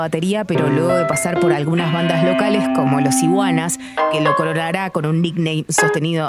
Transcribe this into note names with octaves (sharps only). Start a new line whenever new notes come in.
C3
E5
C7
F4
C4 E5
D#3 C6
C#5 C6
G#4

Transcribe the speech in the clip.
batería, pero luego de pasar por algunas bandas locales como Los Iguanas, que lo coronará con un nickname sostenido